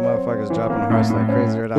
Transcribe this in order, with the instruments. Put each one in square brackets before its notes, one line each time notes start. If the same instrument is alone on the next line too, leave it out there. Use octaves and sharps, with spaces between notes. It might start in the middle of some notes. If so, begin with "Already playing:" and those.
Already playing: [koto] F#3
[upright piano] C4
C4
E3
A#3
A2
A2
C#4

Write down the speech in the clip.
That motherfucker's dropping hearts like crazy right now.